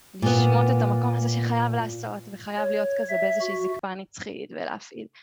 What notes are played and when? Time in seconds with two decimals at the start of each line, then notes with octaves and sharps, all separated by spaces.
0.22 A#2 B3
2.57 C#5
3.09 E5
3.41 F#4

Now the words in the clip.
לשמוט את המקום הזה שחייב לעשות וחייב להיות כזה באיזושהי זקפה נצחית ולהפעיל,